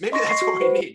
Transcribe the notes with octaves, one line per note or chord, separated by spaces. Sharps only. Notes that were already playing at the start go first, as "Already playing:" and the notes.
D#5 C6 C#6 A#6
C#6 C7
F#4
F#4 B4 C5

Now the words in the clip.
Maybe that's what we need.